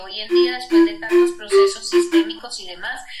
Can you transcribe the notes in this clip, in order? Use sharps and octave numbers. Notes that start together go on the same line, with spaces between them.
F4
E4
F4
G4
F4
E4